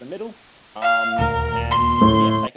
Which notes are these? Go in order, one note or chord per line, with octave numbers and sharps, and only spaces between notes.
F5
D#1 D2 A#4
C6
A2